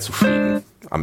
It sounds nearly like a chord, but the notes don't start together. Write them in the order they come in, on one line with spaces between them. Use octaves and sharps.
G#3 C5 D4